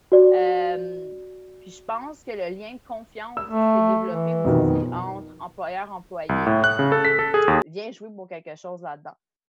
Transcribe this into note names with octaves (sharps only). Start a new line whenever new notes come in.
F#4 D5
E6
A3
E3
F2 B2 D#3
C2
A2
F#6
C#3
A4
B6
A4
G#4
D#2